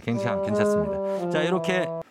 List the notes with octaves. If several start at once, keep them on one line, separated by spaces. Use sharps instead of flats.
G3
G#3
G3
F3
E3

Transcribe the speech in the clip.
괜찮 괜찮습니다. 자 이렇게